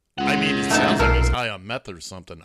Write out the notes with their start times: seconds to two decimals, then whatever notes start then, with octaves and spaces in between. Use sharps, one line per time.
0.18 C#2 G#3 F#5
0.70 A3 D#4 A5
0.99 B1 A#2 A4 A#4 C7